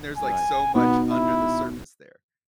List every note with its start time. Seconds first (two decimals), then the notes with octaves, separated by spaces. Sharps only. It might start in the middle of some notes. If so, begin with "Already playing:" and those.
0.18 G#5
0.75 B2 B3 D#4
1.12 E4